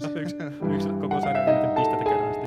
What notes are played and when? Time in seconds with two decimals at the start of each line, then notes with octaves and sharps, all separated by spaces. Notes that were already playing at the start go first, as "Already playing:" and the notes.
Already playing: D4
0.60 G2 E3 G3
1.11 F#5
1.23 F5
1.35 E5
1.47 D#4 D#5
1.76 A4 A5
2.06 G#4 G#5